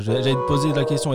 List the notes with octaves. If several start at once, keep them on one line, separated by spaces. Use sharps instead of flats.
G#2
F#3 B4 B5 C#6
G2 A#2 D#3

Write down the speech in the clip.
J'allais te poser la question.